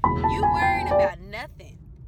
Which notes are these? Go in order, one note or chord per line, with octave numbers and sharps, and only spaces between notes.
E1 D#2 C#3 E3 B5
A5
G#5
G5
D5